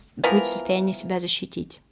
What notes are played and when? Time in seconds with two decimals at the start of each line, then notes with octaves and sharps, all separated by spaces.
0.24 E3 F3 B3 A#4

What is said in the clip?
быть в состоянии себя защитить.